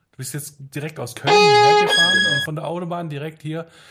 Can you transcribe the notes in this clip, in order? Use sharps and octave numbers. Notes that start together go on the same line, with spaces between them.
G#4
G#6